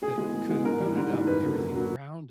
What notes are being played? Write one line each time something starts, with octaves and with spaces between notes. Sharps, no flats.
A2 G#4
E3 G#3 B3
A2
E3 G#3 B3
G#2 A#4
E3 G3
G#2
E3 G3
F#2 B4
D3 F#3 A#3
F#2
D3 F#3 A#3